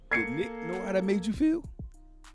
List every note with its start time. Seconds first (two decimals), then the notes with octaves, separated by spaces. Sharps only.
0.11 A#3 A4 G#6 C7 C#7